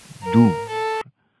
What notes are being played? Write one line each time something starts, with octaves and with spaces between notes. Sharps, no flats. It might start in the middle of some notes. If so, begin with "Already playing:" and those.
A#4
A4